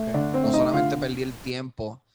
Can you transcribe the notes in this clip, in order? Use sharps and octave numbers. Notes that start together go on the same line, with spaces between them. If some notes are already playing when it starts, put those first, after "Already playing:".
Already playing: A3
D3 D4 D5
C4 C5
A3
D#4 D#5
D3 F4 F5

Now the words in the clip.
No solamente perdí el tiempo,